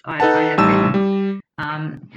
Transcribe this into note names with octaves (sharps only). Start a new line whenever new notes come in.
D#4 A4 B4 F#5 A5
A1 G3 D#4 A5 E6 E7
G3